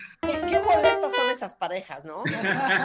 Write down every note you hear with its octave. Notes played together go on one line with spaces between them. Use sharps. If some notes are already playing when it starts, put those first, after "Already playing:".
E4
D#4
F4
G4
G#4
G#4
G4 A#4
B4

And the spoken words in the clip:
¿Qué, qué molestas son esas parejas, ¿no?